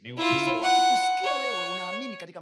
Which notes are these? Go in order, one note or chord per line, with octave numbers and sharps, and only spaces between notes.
E4 F4
F#5
C#5